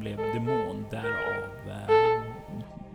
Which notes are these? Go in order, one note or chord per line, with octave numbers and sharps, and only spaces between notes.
A4
A4
A#4
A4